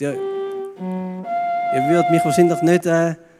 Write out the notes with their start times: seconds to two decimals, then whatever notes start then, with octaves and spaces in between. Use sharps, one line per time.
0.11 G4
0.79 F#3
1.27 F5